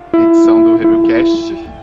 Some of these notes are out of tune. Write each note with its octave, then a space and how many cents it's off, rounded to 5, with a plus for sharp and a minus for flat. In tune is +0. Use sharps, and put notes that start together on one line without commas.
E4 +20
E4 +25